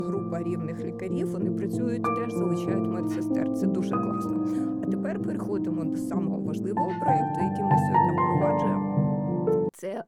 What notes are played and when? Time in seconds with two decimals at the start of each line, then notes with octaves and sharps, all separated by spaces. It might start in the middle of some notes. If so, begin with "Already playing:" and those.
Already playing: F3 D6
0.16 A2
0.47 A2
0.78 A#3
1.10 F3
1.41 A2
1.73 A2
2.04 A#3 D6
2.36 F3
2.67 A2
2.99 D#4
3.30 C4
3.62 G3
3.93 A2 D#6
4.25 D#4
4.56 C4
4.87 G3
5.19 A2
5.51 D#4
5.82 C4
6.13 G3
6.45 A2
6.76 F3 A5
7.08 D3 G5
7.39 G2 A5
7.71 G1 A5
7.94 A#5
8.02 F3
8.18 C6
8.34 D3
8.41 D5
8.65 G2
8.97 G1
9.28 F3
9.47 A4